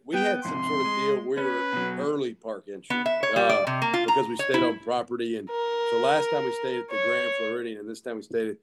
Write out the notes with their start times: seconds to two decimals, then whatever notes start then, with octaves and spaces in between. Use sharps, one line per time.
0.14 B3 G5
0.45 F2 G#2 C3 C6
0.85 G#3
1.37 C#4 B4
1.73 B2 F#3
2.90 B3
3.06 E5
3.23 C#5
3.36 G3
3.49 D5
3.67 C3
3.82 A#3
3.94 F4
4.08 A#5
4.39 C#5
4.54 E4
5.51 A#4
6.91 C#5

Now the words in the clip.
We had some sort of deal. We were early park entry uh, because we stayed on property, and so last time we stayed at the Grand Floridian, and this time we stayed at